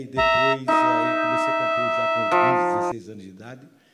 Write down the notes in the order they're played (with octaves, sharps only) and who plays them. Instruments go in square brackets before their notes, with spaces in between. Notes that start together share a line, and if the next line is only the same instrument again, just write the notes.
[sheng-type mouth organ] E5 A#5
[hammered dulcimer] D#4 D#5 [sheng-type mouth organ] E5
[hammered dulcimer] F3